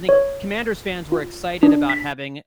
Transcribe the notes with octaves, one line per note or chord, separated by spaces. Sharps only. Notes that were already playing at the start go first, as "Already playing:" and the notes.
C#5
F4
D4
B6